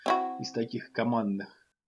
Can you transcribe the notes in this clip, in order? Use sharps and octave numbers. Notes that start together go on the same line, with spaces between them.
C4 E4 F#4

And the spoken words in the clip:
из таких командных,